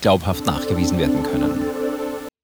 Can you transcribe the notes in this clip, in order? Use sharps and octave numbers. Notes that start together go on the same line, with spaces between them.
C4 D4 A4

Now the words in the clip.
glaubhaft nachgewiesen werden können.